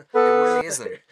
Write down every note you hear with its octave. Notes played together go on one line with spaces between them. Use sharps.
B3 A4 B4